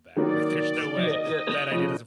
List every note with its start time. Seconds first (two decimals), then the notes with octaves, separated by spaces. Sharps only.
0.16 D#3 F#3 A#3 D5
0.55 D5
0.94 D#5
1.33 D#5
1.71 F2 C#3 F3